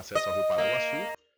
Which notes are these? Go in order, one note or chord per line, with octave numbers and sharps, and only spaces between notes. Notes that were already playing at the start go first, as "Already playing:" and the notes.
D#5
A#3